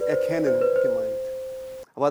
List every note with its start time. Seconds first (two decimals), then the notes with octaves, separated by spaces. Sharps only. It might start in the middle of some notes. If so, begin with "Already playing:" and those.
Already playing: B4 D5
0.12 C5
0.46 C5
0.61 B4
0.76 C5